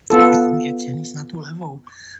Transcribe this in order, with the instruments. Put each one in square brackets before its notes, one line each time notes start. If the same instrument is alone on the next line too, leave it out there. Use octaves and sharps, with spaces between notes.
[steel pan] B3 F4 A4